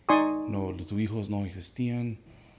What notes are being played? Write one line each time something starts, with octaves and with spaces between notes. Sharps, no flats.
D#4 D5 G#5 C6 C#6 D#6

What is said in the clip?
no, tus hijos no existían,